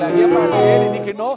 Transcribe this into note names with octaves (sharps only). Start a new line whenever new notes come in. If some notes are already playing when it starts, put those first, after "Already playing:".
Already playing: D#3
F3
E3
B2 G#3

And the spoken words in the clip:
La guía para leer y dije, no.